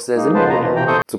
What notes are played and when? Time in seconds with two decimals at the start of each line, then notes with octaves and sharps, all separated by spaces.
0.16 G#3 A#3 D#4
0.35 C#3 F3 B3 B4 C5 A5
0.50 B2 A#3 A#5
0.62 B2 E3
0.76 C3 G5 A#5
0.88 A4 C5 C#6 D#6 G6